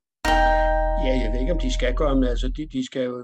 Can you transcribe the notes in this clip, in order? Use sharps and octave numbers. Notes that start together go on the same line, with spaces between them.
E1 D#4 G5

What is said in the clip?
Ja, jeg ved ikke, om de skal gøre, men altså, de, de skal jo i